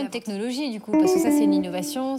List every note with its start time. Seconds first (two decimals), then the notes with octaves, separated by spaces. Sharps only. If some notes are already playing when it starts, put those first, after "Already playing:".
0.93 D#4
1.05 F#4
1.16 E4
1.27 D4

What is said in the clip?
une technologie du coup, parce que ça c'est une innovation,